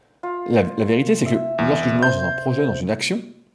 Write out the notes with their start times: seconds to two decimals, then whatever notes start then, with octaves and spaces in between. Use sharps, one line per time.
0.23 F4
1.26 E5
1.58 E2
2.03 C5 G6